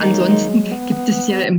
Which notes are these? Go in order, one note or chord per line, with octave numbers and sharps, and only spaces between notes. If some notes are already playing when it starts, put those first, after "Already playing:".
Already playing: D#3 G#3 A#3 D#4
F#3
G#3
B3
B3
B3